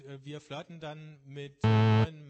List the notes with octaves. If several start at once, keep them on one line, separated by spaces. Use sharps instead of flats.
A2